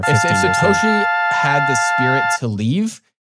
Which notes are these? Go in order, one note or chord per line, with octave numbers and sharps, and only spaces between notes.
F5 A5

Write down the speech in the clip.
If, 15 if in. Satoshi had the spirit to leave